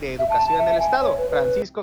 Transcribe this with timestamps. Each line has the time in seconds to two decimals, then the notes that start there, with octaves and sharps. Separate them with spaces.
0.19 E5
0.30 A5
0.47 A5
0.58 E5
0.80 G#5
1.01 C#5
1.18 B4
1.30 B4